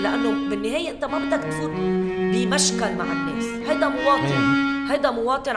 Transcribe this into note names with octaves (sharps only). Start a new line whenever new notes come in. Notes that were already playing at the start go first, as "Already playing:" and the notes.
Already playing: C#4
C#4
D#3
F#3
F#3
A#3
C#4
A#3
C#4
D#4
C#4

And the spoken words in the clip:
لأنه بالنهاية أنت ما بدك تفوت بمشكل مع الناس. هيدا مواطن. هيدا مواطن